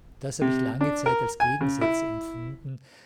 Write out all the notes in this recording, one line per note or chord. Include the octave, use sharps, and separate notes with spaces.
C3
D4
A#4
G#5
C#3
E4